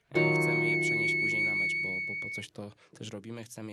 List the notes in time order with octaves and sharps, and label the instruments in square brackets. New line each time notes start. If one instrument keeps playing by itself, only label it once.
[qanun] D#3 F#3 F4 [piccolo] C#7